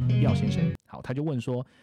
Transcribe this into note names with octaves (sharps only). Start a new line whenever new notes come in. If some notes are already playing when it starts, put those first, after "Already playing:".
Already playing: E2 B2
G#3
F#2 C#3 A#3
F#3
E3